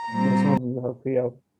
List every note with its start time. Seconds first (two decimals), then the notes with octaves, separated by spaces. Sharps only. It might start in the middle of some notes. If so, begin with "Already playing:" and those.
Already playing: A#5
0.10 A#2 G3 C4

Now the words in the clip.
მესმოდა ხია